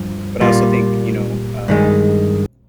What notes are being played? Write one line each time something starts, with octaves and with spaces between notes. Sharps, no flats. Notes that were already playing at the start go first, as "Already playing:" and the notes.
Already playing: G2 F3
A#2 G3 A#3 F4
G2 D#3 G#3